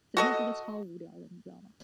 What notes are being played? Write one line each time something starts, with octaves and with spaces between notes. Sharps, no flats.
F#4 A4 D#5